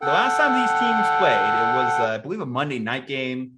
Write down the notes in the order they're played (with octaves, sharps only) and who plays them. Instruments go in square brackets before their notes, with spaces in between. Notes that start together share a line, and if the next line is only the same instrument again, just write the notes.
[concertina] A4 F#5 G5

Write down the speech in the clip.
The last time these teams played, it was, uh, I believe, a Monday night game,